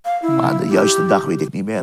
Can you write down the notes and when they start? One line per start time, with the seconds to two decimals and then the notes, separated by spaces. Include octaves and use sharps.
0.05 F5
0.22 E4
0.69 G4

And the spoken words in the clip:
Maar Mm. de juiste dag weet ik niet meer.